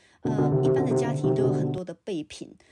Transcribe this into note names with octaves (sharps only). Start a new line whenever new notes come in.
B2 D3
B2 D3
C3 D#3
C3 D#3
B2 D3
C3 D#3
B2 D3
C3 D#3
C3
B2 D3